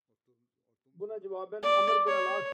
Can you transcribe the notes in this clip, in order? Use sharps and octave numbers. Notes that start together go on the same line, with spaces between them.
D5
C#5